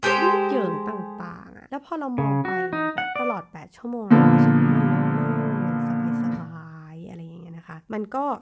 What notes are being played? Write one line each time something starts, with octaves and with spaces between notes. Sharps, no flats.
G#3 G4 A4 C5
C#3
F#4
D#4
F#5
D5
A#2 D3 F3 B3